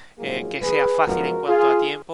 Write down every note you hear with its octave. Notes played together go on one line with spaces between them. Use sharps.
A#1 G#2 F#3 A#3 F4 G#4
G#4 B4
F#2 F3 G#3 B3 F#4 A#4
F4 G#4